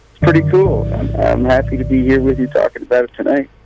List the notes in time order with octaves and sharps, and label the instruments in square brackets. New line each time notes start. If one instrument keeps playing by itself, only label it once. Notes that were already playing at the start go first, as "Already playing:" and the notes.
[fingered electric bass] F#2 D#3 [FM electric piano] D3 D5
[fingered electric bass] A#1 A2